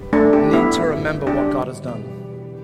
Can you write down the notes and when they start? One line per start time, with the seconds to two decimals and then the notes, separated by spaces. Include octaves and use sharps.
0.13 A3 D4
0.33 D4 G4
0.53 B3 E4
1.27 D4 G4